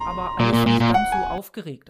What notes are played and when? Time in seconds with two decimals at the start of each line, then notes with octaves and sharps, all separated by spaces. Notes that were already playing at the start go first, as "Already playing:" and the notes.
Already playing: A#5 C6
0.40 A#2
0.53 A#2
0.66 A#2
0.80 A#2
0.94 F#5
1.12 G#5